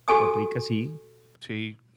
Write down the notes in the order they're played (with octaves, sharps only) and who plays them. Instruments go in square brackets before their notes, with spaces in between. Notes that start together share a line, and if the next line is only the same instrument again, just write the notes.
[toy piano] F#4 G4 A4 G#5 D#6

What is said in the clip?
Paprika, sí. Sí,